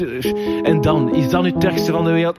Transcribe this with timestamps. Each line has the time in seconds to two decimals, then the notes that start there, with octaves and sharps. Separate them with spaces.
0.25 G#3
0.46 E4
0.67 G#3
0.90 E4
1.12 C4
1.33 C4
1.55 E3
1.77 G#3
1.98 E3